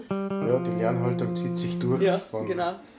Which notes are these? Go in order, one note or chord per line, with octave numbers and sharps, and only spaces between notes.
G3
G3
D#3
F3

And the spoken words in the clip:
Ja, die Lernhaltung zieht sich durch ja, von, genau.